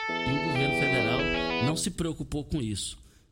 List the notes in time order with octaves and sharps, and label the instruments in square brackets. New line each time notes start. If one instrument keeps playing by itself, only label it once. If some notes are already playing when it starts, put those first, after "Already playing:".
Already playing: [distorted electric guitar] A4
[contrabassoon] E2
[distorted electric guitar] G4
[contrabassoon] F#2
E2
[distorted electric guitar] E4
C#4
B3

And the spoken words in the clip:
E o governo federal não se preocupou com isso.